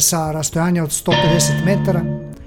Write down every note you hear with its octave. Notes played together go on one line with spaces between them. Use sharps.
D2 F4 D5 A#5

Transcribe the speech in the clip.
sa rastojanja od 150 metara,